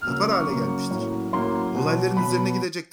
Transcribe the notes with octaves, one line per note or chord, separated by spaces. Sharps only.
F6
C#3 F#3 A#3 E6
D6
C#6
C#3 F#3 A#3
A2 F#3 A#3 C#4
A2 F#3 A#3 C#4 C6
B2 F#3 B3
B2 F#3 B3 B5